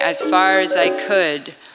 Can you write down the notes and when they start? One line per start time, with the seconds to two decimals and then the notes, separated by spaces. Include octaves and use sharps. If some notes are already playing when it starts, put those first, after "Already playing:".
Already playing: C#5 D#5
0.21 D#4 G#4 B4
0.71 C#5
0.81 C#4 F#4 A4 D5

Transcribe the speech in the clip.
as far as I could